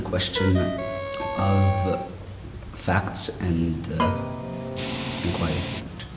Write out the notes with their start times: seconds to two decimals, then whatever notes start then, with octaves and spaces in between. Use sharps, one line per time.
0.35 A#4 B4
0.55 D#5 E5
0.78 C#5
1.20 A5
1.38 G5
4.00 C3 A#3 B4 D#5 B5
4.77 F#2 A2